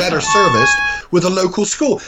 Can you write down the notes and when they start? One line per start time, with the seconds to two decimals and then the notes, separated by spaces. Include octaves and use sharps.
0.25 A5 C#6
0.57 G#5